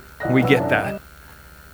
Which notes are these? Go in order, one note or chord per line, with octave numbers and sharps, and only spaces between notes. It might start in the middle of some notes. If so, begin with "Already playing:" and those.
C2 D#5 F#6 A#6
A#1 F#3 B4 F#5 E6
C2 F#2 D4 E5 A5
G3 D#5 E7